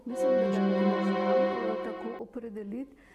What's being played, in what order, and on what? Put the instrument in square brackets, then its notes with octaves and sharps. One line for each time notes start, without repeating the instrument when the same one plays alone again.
[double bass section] G3 [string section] E4 F#4 C5